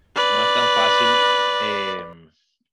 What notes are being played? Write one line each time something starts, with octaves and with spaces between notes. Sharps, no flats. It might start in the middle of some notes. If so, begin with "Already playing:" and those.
B4 D5